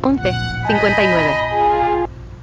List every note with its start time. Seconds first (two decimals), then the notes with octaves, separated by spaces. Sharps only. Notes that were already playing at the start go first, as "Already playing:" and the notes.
0.16 D1 A#1 F#5
0.65 D#5 G#5 A5 B5 G6
1.52 F4 G#4